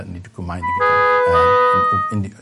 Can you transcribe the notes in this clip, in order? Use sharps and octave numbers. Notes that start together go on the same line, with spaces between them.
B5
G#4 B4
D#5